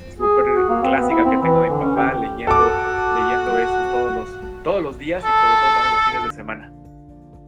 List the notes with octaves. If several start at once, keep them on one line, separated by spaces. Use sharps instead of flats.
G#4
G#4
F#4
A#3
C4
B3
E4
C4
E3
D3
C#4
G4
F#4 A4 D6
A4 A5